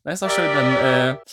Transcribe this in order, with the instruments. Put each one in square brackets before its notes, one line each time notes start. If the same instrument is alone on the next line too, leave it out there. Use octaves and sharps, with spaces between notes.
[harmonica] G4 A#4 E5 [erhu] D5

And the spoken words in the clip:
Der ist doch schön. Dann, äh,